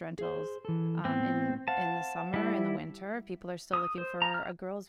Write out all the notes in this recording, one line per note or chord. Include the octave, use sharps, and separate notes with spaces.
G#4 C5
E3 A4
A2 B3 C4
C5 F5 F#5 A5
G3 E4
D#6
C5
A#5
F6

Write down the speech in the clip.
rentals um, in in the summer in the winter people are still looking for a girls